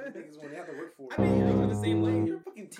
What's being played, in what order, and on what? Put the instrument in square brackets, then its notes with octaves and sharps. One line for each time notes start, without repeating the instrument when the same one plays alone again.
[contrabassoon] C2 [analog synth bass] G#2
[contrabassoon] E3